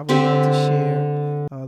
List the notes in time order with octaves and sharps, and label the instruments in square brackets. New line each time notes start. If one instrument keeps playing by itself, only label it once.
[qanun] D3 C4 G4 E5